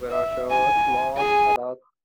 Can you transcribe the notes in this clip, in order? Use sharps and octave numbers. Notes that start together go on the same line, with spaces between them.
E5
G#5
G#4 G#5